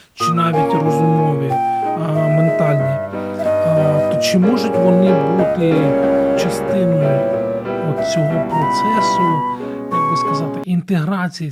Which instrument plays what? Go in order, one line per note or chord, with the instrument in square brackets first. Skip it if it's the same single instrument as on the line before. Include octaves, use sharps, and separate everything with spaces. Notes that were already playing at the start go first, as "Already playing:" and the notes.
[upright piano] A#2 [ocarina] D#6
[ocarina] E6
[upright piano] A#3 C#4 [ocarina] G#5
[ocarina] A#5
[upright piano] A#2 [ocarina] G#5
[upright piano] A#3 C#4
[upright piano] A#2 [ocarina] G5
[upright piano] G#3 D#4
[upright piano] A#2 [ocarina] E5
[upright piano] G#3 D#4
G2
G3 B3 D#4
[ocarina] E5
[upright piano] G2 [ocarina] D#5
[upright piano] G3 B3 D#4
A#2
G3 A#3 C#4 G#4
[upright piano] A#2 [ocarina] C#5
[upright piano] G3 A#3 C#4 G#4
[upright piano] C#2 [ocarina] D#5
[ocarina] B4
[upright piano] C#3 G3 A#3 C#4 [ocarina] B4
[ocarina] C#5
[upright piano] C#2
C#3 G3 A#3 C#4
[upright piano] A#2 [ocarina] C#5
[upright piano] G3 B3 E4 G4
A#2
G3 B3 E4 G4
[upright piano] C#2 [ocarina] E5
[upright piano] B2 G3 B3 E4
[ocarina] A#5
[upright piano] C#2 [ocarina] B5
[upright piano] B2 G3 B3 E4
B2
G#3 C#4
[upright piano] B2 [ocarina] C#6
[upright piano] G#3 C#4